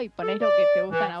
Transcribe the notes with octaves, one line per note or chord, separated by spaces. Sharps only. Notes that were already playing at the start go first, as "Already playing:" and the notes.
A4
D5
E3